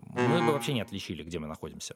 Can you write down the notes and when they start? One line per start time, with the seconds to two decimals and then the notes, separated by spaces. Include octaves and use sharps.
0.17 B2
0.27 A#2
0.39 A#2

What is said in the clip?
мы бы вообще не отличили, где мы находимся.